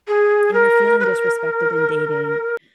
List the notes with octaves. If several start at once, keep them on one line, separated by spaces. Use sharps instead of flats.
G#4
A#4
B4
A#4